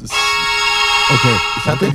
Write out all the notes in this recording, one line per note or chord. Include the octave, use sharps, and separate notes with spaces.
G#4 A#5 C#6 E6 F6 G#6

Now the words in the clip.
ist, ich, okay. ich hatte okay.